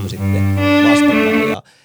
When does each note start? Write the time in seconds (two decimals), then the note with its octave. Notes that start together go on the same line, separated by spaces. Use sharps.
0.18 G2
0.59 D4
1.11 A3